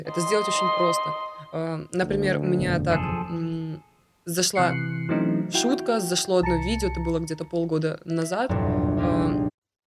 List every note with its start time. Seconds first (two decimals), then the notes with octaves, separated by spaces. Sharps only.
0.12 D#5 C6
2.02 D2
2.59 F#1 E2 B2
2.91 F3 G#4 A4
4.55 C3 E3 F#6 C7 C#7
5.09 E3 F#3 A3 C4 C#4 D#4
5.54 E4 F#4 G5
6.42 C2 A5 A#5 C#7
8.10 E5
8.49 F1 B1 E2 G2 A#2 C4
8.97 D4 D#4 F4 G4 G#4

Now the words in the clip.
Это сделать очень просто. Например, у меня так зашла шутка, зашло одно видео, это было где-то полгода назад, э,